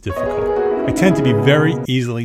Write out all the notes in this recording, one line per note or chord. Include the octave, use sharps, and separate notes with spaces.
C#5
B3 D#5
G#4
B3 A#4
G#4
A#3 F#4
E4
C#4
D#4
C#3 E4
G#4
C#3
B4
B2
A#3